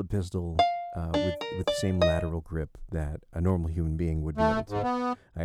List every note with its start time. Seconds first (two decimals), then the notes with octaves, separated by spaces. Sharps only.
0.59 F5
1.14 D4
1.41 A#4
1.67 D5
2.01 D#5
4.38 A3
4.69 G#2
4.83 B3